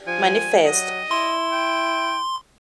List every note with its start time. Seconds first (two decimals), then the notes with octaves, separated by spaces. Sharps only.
0.07 F3 G#5
0.66 F#3 D#5
1.11 E4 C6
1.52 G5